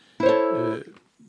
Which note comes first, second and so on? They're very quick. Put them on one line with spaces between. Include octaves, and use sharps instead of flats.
E4 C5 C#5 A4